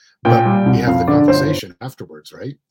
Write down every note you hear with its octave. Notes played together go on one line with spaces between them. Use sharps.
A#2 G5
G3
C2
F2 F5
D3 D5
G1 C5